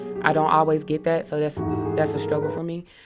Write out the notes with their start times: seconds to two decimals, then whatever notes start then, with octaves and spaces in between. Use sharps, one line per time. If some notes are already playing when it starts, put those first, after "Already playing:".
Already playing: B2 F#3 G4 G#4
0.16 G4
1.57 G#2 E3 A3 F#4
1.71 G4
1.85 G#4
2.00 A4
2.14 A#4
2.42 B4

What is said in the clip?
I don't always get that, so that's that's a struggle for me.